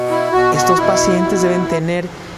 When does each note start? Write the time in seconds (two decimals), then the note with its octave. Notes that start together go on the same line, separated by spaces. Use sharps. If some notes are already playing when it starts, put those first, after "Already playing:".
Already playing: B2
0.11 E4
0.33 B2 F#4
0.55 F#4
0.77 B2 E4
1.21 B2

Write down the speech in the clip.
Estos pacientes deben tener